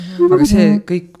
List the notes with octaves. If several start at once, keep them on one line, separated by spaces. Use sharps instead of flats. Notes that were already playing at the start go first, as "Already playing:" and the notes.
F4
F#4
D4
G#3